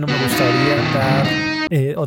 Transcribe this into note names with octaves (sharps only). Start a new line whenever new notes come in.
B3 F#4
D#4 F4
B2 D#3
G#2 D3
D#4